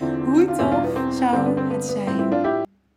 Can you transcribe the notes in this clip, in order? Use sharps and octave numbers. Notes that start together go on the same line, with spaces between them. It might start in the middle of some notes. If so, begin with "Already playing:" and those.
Already playing: E2 D3 F3 C4 E4
F4
E2 B2 G3 C4 E4
D4 F4
B3
C4
G2 D3 G3 C4
B3 D4
C4
B3
B3
A2 F3 C4
C4 E4
D4 F4
E4 G4